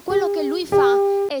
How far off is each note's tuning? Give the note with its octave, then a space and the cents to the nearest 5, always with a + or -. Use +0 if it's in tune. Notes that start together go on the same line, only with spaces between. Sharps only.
G4 +45
G4 +25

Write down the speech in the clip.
quello che lui fa è